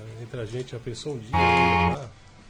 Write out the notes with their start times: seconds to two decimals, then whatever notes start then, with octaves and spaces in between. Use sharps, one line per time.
1.34 F2 F4 G#4 G#5 A#5 C#6